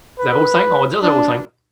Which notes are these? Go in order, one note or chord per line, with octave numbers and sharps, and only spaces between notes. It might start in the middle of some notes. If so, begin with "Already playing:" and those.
B4
D4